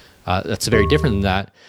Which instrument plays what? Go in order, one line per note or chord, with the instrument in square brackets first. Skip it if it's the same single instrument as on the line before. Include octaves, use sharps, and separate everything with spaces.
[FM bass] D#2 [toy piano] G4 D#5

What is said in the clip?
uh, that's very different than that.